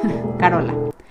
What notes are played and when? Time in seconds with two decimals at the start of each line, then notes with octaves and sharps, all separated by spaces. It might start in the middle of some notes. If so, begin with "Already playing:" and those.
Already playing: E4 G#4
0.09 E1
0.24 E1
0.39 E1
0.54 E1
0.69 D3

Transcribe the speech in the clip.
Carola.